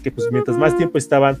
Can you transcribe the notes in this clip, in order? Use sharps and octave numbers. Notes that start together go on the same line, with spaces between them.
A#4
G#4
F4